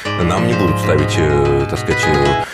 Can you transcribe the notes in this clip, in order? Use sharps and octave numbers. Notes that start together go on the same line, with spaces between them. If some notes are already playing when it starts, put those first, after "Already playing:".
G#2 D5
G#2
F3
G#2 C5
G#2
G#2
B2
G#3
G#3
B2
B2
B2
B2 B4
G#3 G#4
G#4
G#3 E4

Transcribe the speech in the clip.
нам не будут ставить, э, так сказать, э,